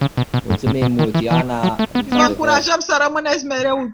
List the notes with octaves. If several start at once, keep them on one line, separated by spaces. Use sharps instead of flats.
C#3
B2
B2
F#2
A2
B2
D#3
E3
E3
F#3
A3
B3
B3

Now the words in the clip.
Mulțumim mult, Ioana. Și vă încurajăm să rămâneți mereu